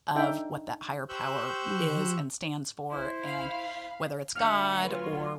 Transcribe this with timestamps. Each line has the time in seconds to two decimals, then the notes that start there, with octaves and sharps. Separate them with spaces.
0.15 D4 D#4 A4 E5 G5
1.09 G4 C5 C#6 E6 F#6 G6
2.90 E4 C5
3.23 F5 B5
4.35 D2 E5 F#5 F6
4.84 F#3 F4 B4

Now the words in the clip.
of what that higher power is mm-hmm. and stands for and whether it's god or